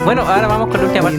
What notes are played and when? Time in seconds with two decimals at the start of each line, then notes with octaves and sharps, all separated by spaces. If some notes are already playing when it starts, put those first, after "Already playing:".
Already playing: E3 B3 B4
0.36 B2
0.78 C4 C5
0.89 D5